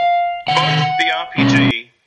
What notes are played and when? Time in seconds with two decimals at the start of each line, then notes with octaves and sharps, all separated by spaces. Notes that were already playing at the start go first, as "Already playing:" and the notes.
Already playing: F5
0.48 C3 D#3 F#5
1.38 B2 G#3 C#4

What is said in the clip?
Both the RPG